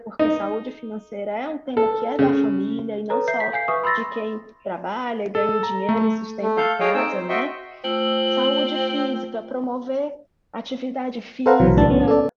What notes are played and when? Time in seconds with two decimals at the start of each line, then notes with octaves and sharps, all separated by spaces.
0.19 D#4
1.77 A4
2.19 C#3
3.10 A4 B4 C#5 A#5
3.28 E5 G6 C7
3.40 B6
3.52 F5 G#5 G6 C7
3.68 B4 E5 C#6 D#6
3.83 B5 C6 E6 A6 A#6
5.35 A4
5.63 A#5
5.89 A3
6.42 A3
6.57 A4 F5 G6
6.80 G#4 C#5 D#5 F5 G5
6.94 C4 D#4 G5 E6
7.11 C5
7.29 F#4 D#5 E5 G5 C6 C#6
7.84 A3 C4 F4 E6 F#7
11.46 A4 B4 C5 F5 F#5 A#5
11.60 B1 C3 E3 F#3
11.77 C2 A2 C#3 D4 A5
11.90 B3 C#4
12.08 A4 D5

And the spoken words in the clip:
porque saúde financeira é um tema que é da família e não só de quem trabalha, ganha dinheiro e sustenta a casa, né? Saúde física, promover atividade física,